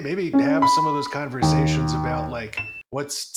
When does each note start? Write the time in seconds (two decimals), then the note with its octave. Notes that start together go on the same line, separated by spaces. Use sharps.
0.33 C#4
0.62 B5
1.42 D#2
2.57 E7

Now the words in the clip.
maybe have some of those conversations about like what's